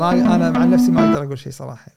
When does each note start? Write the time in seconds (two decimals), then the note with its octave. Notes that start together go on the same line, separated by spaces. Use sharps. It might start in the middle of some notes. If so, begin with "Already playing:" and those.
Already playing: D4
0.11 B3
0.25 A3
0.37 B3
0.55 B3
0.98 A3 E4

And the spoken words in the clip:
ما أنا مع نفسي ما أقدر أقول شيء صراحة.